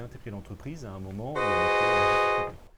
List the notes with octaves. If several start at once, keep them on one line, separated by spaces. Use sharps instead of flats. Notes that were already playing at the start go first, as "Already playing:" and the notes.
F#4 G#4 B4 C5 D#5